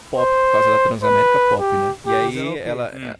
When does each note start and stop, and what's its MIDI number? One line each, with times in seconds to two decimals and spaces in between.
0.18 0.90 72
1.02 1.54 71
1.59 1.91 67
2.06 2.28 67